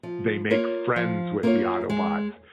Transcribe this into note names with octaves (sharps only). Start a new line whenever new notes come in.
F3
A#3 F4 A#4 C#5
F3
A#3 F4 A#4 C#5
G#3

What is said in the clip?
they make friends with the Autobots,